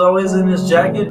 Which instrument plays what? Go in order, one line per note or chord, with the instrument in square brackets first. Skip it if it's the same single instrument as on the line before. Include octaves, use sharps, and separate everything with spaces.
[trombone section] F#3 G#3
A2 C3 E3 A3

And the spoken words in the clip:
always in his jacket,